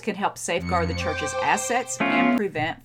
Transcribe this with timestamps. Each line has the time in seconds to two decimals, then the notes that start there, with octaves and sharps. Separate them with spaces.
0.56 F2 C#7
0.94 C5 G5 D6
2.00 A3 B3 C#4 F4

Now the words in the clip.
can help safeguard the church's assets and prevent